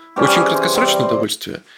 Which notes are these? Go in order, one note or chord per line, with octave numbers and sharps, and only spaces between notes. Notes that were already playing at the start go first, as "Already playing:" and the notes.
Already playing: E4
C3 E3 G3 C#4 G4
G#4
C5
C3 G3 C4 C5
C5